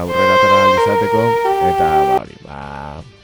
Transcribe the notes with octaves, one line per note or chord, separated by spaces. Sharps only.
C5
A#4
G4